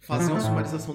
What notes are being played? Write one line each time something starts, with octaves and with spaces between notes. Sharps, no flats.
B2
F3
D#3
A3
A2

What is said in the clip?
fazer uma sumarização